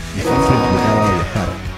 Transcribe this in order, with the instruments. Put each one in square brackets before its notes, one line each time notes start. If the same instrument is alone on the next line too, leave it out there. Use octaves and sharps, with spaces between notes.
[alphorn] B2 [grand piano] E3 B3 C#4 [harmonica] D#4 D#6 [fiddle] A#4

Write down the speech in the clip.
y siempre implicaba viajar.